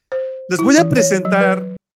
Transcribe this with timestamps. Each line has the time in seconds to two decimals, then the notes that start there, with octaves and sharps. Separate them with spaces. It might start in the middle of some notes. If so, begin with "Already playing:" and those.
0.12 C5
0.59 E4
0.78 E3
0.97 C#5
1.25 F#3
1.41 B4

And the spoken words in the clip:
Les voy a presentar